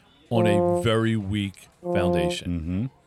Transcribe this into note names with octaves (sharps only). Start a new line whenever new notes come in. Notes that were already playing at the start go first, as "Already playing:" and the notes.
F3
F3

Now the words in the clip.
on a very weak foundation Mm-hmm.